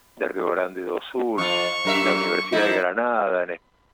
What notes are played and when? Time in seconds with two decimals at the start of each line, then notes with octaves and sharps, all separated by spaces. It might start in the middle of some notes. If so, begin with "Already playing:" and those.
1.38 F2 F4 C#6
1.85 F#2 A#4 E5
2.52 F2 D#4 E4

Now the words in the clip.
de Río Grande do Sul, la Universidad de Granada en,